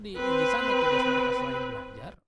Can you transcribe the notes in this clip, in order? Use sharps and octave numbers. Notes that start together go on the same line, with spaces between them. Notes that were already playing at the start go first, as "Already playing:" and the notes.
C4 B4